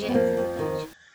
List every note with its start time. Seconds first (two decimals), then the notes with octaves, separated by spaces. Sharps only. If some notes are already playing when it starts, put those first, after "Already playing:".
Already playing: F2
0.08 B3
0.14 F3 A#3
0.37 F2
0.59 D#3